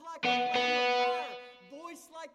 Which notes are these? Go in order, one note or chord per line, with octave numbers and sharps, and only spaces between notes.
B3
B3